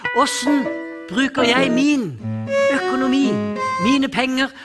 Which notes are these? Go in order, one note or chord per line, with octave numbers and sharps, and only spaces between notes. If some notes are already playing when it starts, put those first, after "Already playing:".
B4
C#5 A#5
E4 D5
C3 D4 E4 F5
C3 F3 D#4 A4
A2
C#5
F#4
G#3
C5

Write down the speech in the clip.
Åssen bruker jeg min økonomi, mine penger?